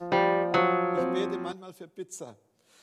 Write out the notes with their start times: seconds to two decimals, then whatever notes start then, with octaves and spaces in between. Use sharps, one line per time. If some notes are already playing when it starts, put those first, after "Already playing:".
Already playing: F3
0.12 F3 G3
0.54 F3 F#3
0.97 C4